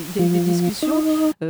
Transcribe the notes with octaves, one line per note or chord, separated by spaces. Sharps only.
F3
D#4